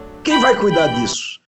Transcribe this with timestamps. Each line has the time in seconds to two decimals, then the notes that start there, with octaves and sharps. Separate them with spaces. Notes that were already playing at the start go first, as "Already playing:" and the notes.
Already playing: F#3 A3 D4
0.31 G5 B5
0.72 E3 G3 C4 G5 B5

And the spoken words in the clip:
Quem vai cuidar disso?